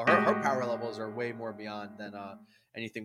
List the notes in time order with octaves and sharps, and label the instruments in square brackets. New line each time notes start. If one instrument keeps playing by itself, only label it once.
[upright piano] A2 G#3 [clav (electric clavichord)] F#4 G4 D#5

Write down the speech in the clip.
her, her power levels are way more beyond than uh, anything